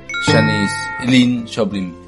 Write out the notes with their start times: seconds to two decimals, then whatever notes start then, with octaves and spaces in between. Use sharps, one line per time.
0.09 F6 C#7
0.27 G#2 D3 D#3 A5 A#6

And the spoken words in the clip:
Janis Lynn Joplin?